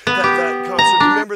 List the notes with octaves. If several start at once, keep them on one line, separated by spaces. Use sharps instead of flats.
B3
G4
A#5
D4